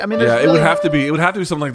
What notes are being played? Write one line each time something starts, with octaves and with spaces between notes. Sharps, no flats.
D5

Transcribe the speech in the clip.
I mean, yeah, it would have to be it would have to be something like